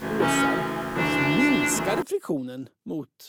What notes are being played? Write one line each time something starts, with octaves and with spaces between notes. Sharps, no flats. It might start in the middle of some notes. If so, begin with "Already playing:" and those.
Already playing: F#1 F#2 E3 A3
F#1 F#2 E3 A3 C#4
F#1 F#2 E3 A3 D4
F#1 F#2 E3 A3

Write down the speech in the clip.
åsar faktiskt minskar friktionen mot